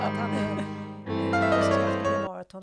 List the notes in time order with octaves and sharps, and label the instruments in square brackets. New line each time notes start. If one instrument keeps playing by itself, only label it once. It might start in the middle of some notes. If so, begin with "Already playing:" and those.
Already playing: [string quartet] G#2 D#3 G3 [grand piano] C5
[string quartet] G2 E3 A3 C4
[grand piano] F5
E5
D#5
D5
C#5
C5
C#5